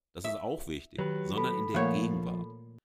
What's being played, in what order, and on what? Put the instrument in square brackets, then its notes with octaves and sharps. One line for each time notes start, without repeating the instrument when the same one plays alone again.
[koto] E5
[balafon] D#3 [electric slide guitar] F#3 B4 [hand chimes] G4
[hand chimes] A4 B5
[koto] A#2 C#5 [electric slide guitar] F3 [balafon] A3 A#3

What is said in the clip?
Das ist auch wichtig, sondern in der Gegenwart.